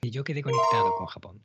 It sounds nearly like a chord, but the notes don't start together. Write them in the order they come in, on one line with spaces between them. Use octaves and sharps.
A#4 C6 E5 A#5 C#6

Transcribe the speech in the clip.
Y yo quedé conectado con Japón.